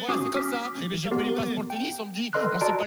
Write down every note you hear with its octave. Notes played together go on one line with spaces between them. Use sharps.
C#4 F#4 D6 D#6
C#4 D6 F6 B6
B3 G4 A#4
G5
A4 B4 D#5 C6 F6 F#6
F#4 D5 D#5 A5 A#5 D7